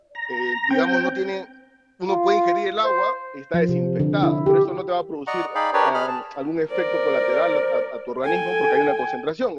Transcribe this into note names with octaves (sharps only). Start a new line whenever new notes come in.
A#5
C4 G5
F4
C5
F3
C3
D3
E4
G4
D5 D#5 F#5 A#5 C#6
D#4 G#4 D5 F5 G5 B5
D4 G4 A#4 B4 C#5 D5
G#4 B5 F6
A5
A#4 C5 D5
A4 G5 G#5